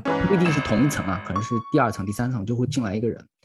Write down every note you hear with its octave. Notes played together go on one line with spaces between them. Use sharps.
G#2 E3 C#4
G#1 E7
C#6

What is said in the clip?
不一定是同一层啊，可能是第二层、第三层就会进来一个人，